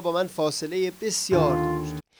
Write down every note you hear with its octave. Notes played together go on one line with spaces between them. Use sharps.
D#2 D3 F4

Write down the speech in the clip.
با من فاصله بسیار داشت.